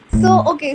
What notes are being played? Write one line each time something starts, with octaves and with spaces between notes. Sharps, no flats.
A2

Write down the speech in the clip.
So okay.